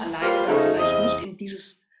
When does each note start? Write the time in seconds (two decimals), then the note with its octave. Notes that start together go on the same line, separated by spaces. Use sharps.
0.22 G3 A#3 F4 B4 C5
0.47 C#3 F3 A3 D#4
0.78 E2 C3 D#5